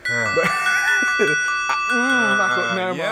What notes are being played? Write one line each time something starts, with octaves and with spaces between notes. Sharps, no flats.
F#6 B6
D6
D6
F#6
F#6
D6
F#6
D6
D6
F#6
F#6
F#6
D6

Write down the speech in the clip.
Yeah. But I, mm, I'm not gonna, Uh, never yeah.